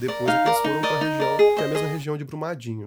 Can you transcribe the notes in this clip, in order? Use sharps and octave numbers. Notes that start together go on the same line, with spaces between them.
A#4 D5
D#4 F5
A#4 D5
D#4
A#4 D5 D#5
D#4
A#4 D5
G#4
C5 D#5
G#4 D#5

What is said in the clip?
Depois é que eles foram para a região, que é a mesma região de Brumadinho,